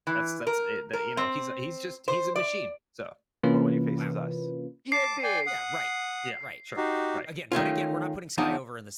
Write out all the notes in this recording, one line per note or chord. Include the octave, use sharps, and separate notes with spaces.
E3
A#4
A#4
C4
C5
D5
C3 E3 A#3 C#4 F4 B4
A5 D6 C7
D5 G5 G#5
F#5 D#6
D#4 F#4 G4
D#3 A3 C#4 F4
E2 F3 D4 D#4